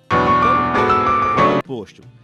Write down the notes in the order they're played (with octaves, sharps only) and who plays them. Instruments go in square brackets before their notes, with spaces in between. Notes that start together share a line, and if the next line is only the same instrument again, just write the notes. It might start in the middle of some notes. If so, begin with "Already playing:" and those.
[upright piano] E2 B2 F#3 B3 D4 [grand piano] C#6
[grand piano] C#6
D6
[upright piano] G#2 G#3 B3 F#4 A4 [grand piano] D6
[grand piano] E6
D6
D6
[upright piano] C#3 F#3 A3 D4 [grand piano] C#6